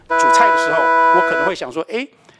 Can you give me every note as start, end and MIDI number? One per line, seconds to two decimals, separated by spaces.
0.10 1.48 64
0.10 1.48 71